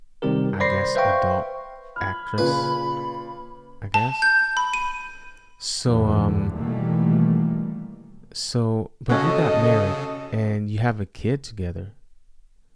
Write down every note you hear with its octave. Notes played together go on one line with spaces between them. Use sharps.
C3 D#3 G3 C4 G4 A#4
C5 D5 B5 C6 A#6 C7
B4 C5 E5 F5 G5 C#6
B5 F6 G#6
A#2 C#3 B4
A5
G6
B5
D#7
F#1 E2 G2 D3 E3
B2 D#3 E3 G3 A3 A#3
C#3 C#4 F#4 A4 D#5